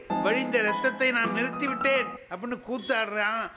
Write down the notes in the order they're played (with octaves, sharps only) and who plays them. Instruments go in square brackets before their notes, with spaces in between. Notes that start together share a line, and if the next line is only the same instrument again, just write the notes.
[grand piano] F3 G#3 C4 D#4 A5
B5
F3 G#3 B3 D6
D#6
E6
E6
D#6